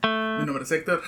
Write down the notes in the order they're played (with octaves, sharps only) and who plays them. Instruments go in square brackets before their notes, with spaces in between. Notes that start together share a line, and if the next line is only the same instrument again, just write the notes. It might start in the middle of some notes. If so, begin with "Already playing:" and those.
[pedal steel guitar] A3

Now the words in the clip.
Mi nombre es Héctor.